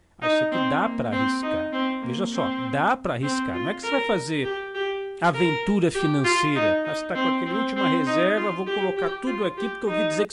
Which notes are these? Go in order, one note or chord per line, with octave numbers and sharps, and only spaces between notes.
D#4
C4
A#3
C4
D#4
C4
A#3
C4
C4
F4
A#4
G4
G4
A#4
G4
F4
D#4
D#4
C4
C4
C4
D#4
F4
G4
G4
F4
G4
D#4